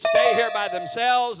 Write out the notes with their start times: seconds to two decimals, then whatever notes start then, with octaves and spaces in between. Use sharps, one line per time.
0.05 E5
0.15 D#5
0.25 F5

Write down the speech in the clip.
stay here by themselves.